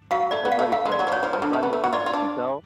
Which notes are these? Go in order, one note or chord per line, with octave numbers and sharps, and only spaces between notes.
F#3 F5
A3 D5
B3
F5
A3
A3 F5
G#3
D5
F#3
F3
F#3 C#5
F3
F3
D3
A3
B3
A3
F#4
F4 D5
F4
D4